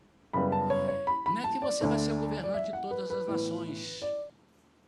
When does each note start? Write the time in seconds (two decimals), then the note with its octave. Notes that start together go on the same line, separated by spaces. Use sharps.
0.33 F#2 C#3 G3 B3 B5
0.52 A5
0.70 C#5
0.88 C#5
1.07 B5
1.26 B5
1.44 A5
1.62 D5
1.81 D2 D3 A3
2.43 D5
2.54 E5
2.73 F#5
2.91 B4
3.10 B4
3.28 A2 E3 B3
4.02 D5